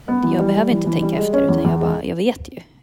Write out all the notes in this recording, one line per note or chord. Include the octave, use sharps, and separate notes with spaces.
B3
E3
G3
G3
E3
E3
G3
G#3
C#4
E2
E2
G#3